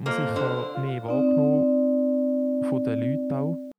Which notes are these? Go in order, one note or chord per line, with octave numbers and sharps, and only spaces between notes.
F2 A#3
D3 C5
F4
C4 D#4 D5